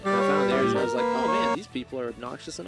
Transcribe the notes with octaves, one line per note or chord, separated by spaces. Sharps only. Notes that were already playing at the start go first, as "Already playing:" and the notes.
G3 D5
B4
C#5
B4
B3 E4 G4
D4 G4 A#4
A#3 B4
B4
C#5